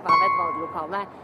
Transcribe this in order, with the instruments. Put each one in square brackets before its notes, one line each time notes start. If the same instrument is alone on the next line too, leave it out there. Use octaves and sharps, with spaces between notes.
[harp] C6 C#6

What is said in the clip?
ved et valglokale,